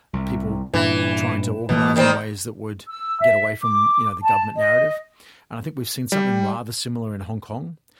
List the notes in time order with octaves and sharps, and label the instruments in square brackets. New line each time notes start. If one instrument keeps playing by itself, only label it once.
[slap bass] C2
[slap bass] G2 A#2 D4 [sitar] E3
[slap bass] E1 E3 A#3 [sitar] B2
[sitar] D#3 G3 C4
[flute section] E6
E5
D6
A5
D#5
[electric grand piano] G3